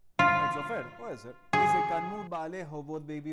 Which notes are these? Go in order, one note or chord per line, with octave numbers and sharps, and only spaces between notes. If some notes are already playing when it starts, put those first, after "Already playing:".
F4
G#4